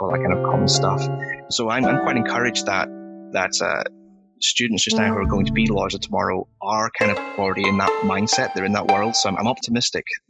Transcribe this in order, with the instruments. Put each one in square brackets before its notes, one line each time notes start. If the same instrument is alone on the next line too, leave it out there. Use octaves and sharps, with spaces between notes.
[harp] C3
F4
C#3
F5
F5
[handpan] G3 E4 D5 F#5
[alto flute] A3
[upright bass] D1 C#3 [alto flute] A3
[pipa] C5
C#4
C6
A4
G5
G5